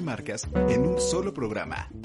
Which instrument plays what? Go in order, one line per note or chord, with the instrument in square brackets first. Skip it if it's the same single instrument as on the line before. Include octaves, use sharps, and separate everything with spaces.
[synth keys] C#2 F#3 B3 [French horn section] B4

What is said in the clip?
marcas en un solo programa.